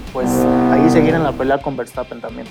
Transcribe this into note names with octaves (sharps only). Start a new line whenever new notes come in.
C2 B3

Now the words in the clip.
pues ahí seguir en la pelea con Verstappen también.